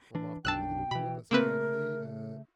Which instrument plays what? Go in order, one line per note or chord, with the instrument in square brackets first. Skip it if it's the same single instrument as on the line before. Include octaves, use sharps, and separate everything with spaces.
[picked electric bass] E3 D4
[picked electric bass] B1 F#2 D4 [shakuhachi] G5 [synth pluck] A5 E6 F#6
[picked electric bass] B2 E3 [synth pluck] B5
[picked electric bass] C#3 A3 [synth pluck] A#3 C4 B4 [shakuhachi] A#4